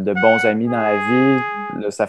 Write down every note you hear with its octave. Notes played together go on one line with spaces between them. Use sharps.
F#5
G#4